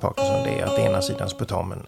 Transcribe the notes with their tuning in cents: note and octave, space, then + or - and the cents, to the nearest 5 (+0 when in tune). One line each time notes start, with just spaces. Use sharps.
C#4 -20
C#4 +5